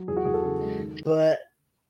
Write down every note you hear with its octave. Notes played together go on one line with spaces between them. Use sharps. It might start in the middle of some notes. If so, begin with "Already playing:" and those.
Already playing: F#3
E2 G#4
F#4
E2 G#4
A4
C#3 G#4
G#3
D#3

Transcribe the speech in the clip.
but